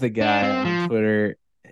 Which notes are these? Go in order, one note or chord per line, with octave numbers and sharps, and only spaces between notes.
D4
C4
F3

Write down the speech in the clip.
the guy on Twitter.